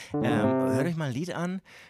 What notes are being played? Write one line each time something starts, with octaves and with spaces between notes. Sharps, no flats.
D3
A2
D3
G#2
C3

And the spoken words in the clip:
Ähm, hört euch mal ein Lied an